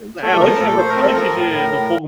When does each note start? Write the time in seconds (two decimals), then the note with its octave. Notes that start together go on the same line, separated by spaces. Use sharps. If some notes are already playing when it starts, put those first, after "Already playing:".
0.23 A3 A4
0.41 F3 A#4
0.59 A#2 A4
0.78 A3 C5
0.89 A#4
0.96 C4
1.02 A4
1.14 F3 A#4
1.35 A2
1.52 A2
1.71 A2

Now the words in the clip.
É, morrer, antes, de você- antes de- do fogo